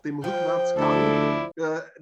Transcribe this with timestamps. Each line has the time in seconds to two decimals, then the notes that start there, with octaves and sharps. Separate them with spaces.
0.24 F3 G5
0.77 D2 E4 A4 D5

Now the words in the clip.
dem Rückwärtsgang. Äh,